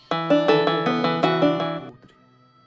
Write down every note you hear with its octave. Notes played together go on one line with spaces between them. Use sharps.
E3
D4
E3 A4
E3
B3
E3
E3 F#4
D4
E3